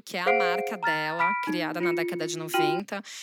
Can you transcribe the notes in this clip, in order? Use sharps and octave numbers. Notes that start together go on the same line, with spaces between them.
G#4 C5 F5 F#5 C7 D7
A#5 F6 A6
B5 F6 B6 D7
D#4
F4 C#7
F4 F#4 G5 F6 D#7 F#7